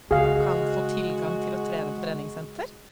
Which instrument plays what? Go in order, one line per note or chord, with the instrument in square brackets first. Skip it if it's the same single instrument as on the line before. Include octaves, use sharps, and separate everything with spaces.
[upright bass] C#3 [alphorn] G#3 [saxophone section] F#4 [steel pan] G#4 F5